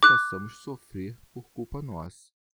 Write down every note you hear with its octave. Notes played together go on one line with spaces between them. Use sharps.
D6 F#6